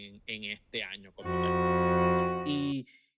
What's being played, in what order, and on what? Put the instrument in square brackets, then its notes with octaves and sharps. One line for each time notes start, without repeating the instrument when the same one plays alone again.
[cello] F2 F#4